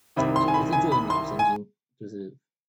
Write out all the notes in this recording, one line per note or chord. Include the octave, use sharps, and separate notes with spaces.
C2 C3 D#3 B5
C6
G#5
B5
G#5
B5
C6
G#5